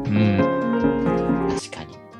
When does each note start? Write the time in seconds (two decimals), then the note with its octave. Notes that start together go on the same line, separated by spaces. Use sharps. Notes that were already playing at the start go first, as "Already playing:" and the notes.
Already playing: C#3
0.16 F3
0.38 C#3 C5
0.62 A#3
0.73 A#4
0.84 C#3
1.06 F3 G#4
1.29 C#3
1.40 G4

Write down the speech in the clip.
うん。確かに。